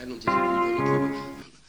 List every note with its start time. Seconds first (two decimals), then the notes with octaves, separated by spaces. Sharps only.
0.27 G3 C4 F4
0.78 C#3 G#3 C#4